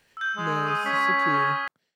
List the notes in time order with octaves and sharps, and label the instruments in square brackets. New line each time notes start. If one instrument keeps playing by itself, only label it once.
[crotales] E6 G6
[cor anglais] G#3
[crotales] C#6 D#6 D#7
[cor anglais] C#4 [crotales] G#6 B6
[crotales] C#6 F6 A#6